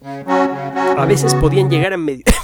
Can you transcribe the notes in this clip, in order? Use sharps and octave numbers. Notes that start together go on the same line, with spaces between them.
C#3
F#3 C#4 F#4
C#3
F#3 C#4 F#4
C#3 E3
B3 F#4
E3
B3